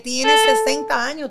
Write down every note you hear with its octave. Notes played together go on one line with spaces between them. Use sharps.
A4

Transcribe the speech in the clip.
tiene 60 años